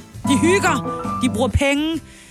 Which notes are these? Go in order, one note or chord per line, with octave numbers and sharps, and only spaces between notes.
G2 B5
G2 B5
E3 D6
B3 D6
E6
G2 D6
G2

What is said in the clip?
de hygger, de bruger penge,